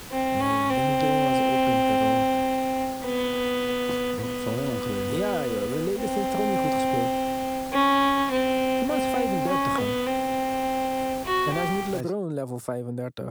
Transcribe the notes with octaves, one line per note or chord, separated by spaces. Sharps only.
C4
C#4
C4
B3
B3
C4
C#4
C4
C4
C#4
B3
C4
F#4
G4